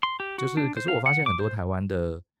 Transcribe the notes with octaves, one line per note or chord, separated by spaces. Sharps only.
C6
G4
F#4
D4
C5
F5
F#5
D6
C5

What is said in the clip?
就是，可是我发现很多台湾的